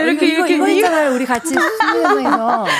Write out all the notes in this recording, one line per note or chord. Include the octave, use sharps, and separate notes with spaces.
D#4
D4
E4
F4
E4
A4
A#4
G#4
D4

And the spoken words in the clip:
이렇게 이거, 이렇게 이거 있잖아요. 우리 같이 수능 현장에서